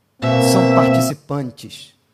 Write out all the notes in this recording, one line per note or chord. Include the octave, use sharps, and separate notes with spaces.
B2 A#3 C4 E5